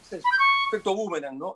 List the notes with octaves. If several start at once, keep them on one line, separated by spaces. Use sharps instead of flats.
B5
G6
C#6